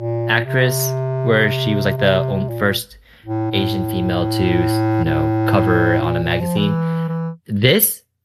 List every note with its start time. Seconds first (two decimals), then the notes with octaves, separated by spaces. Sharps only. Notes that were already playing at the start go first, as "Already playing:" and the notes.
Already playing: A#2
0.45 C3
1.98 C3
2.49 A#2
3.26 A2
3.51 A2
5.05 A2
6.01 A2
6.06 A#2
6.23 A#2
6.40 F3
6.58 E3
7.09 E3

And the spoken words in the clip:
actress, where she was like the first Asian female to, you know, cover on a magazine. This